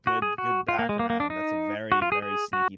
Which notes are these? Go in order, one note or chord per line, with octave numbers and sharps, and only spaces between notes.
F#4
G#4
F#4
F4
A#3
G#3
A#3
A#3
D4
D#4
F#4
F4
G#4
G#4
F#4